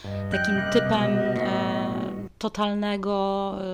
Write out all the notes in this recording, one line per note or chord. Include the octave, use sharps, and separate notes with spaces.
G2 D#5
F#2 G5 F#6
C3 G3 A#3
B2
A2